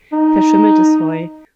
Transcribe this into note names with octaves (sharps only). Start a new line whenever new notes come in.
D#4